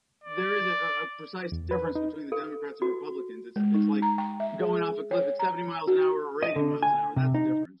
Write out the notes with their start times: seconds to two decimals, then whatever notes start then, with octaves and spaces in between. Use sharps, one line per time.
0.24 D5
1.52 E2
1.71 B4
1.95 D#4
2.32 A4
2.82 F#4
3.56 G#3
3.74 D#4
4.02 A#5
4.18 G5
4.40 E5
4.60 G#4
5.11 C#5
5.39 A#5
5.87 F#4
6.43 D#5
6.56 D3
6.82 G#5
7.16 C3
7.35 D#4